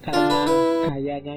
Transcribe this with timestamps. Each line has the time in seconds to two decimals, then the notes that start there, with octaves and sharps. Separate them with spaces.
0.13 D4 F4
0.30 B4
0.47 E4 B4